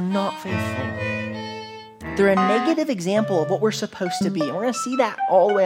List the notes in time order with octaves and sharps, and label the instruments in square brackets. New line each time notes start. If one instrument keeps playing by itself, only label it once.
[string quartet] D#4 G6
[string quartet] F#2 A2 A3 [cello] D#5
[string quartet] A2 B4 C5
A4
[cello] D#2 [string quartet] E3
[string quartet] B3 [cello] C4 G#4 [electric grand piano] F#5 C6 D#6
[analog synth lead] C#3 [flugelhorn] D5
[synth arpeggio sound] F#5
G3
D5
E6
E6
G5
F#5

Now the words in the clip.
not faithful. They're a negative example of what we're supposed to be. And we're going to see that all the way